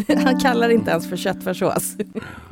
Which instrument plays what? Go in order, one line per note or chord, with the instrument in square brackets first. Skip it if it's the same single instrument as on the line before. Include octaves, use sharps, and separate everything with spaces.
[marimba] F#3 C4 [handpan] D4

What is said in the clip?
han kallar inte ens för köttfärssås.